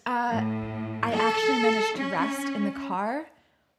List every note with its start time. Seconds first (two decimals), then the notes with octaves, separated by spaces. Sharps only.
0.29 A2
1.12 A4
1.97 C#4